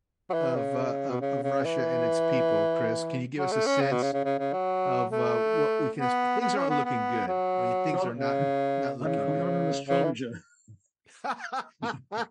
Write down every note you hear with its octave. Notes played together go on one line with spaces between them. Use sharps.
F#3
E3
C#3
B2
C#3
C#3
E3
F#3
A3
C#4
C#3
B2
C#3
C#3
C#3
C#3
F#3
A3
B3
B3
C#4
B3
B3
F#3
C#3
C#3
C#3
E3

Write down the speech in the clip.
of, uh, of, of, Russia and its people, Chris? Can you give us a sense of uh, what we can, things aren't looking good. I mean, things are not, not looking I'm, I'm not an astrologer.